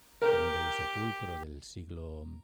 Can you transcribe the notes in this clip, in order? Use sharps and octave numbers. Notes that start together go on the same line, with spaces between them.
G4 A#4